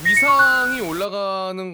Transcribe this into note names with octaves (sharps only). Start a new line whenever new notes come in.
A#6
C#7
C#6
F#6